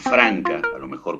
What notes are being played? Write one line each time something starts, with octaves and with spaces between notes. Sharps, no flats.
C4
C4
F4
A#4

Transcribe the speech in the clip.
franca, a lo mejor